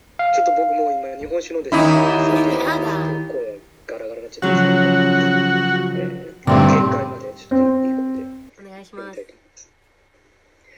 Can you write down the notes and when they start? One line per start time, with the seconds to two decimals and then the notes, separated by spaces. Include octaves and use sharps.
0.19 F5
1.72 D#2 D#4 E4
4.42 C#3 F3 F#3 F#4
6.47 G2 A#2 D3 D#3 A3 C4 E4
7.51 C4